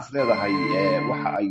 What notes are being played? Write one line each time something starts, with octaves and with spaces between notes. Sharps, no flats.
D3 A3 C6